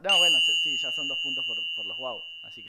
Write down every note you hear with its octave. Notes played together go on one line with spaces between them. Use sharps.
F7 F#7